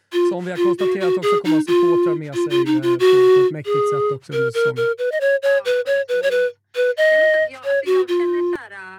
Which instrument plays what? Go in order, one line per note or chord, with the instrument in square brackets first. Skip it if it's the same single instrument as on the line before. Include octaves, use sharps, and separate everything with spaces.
[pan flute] F4
F4
F#4
F#4
G#4
D#4
F4
F4
F4
D#4
F4
F#4
G#4
A#4
A#4
A#4
B4
D#5
C#5
C#5
B4
C#5
B4
C#5
B4
B4
D#5
C#5
F#4
F4